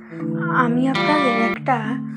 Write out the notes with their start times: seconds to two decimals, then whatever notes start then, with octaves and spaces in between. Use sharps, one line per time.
0.11 E3
0.95 G3 F4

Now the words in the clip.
আমি আপনাদের একটা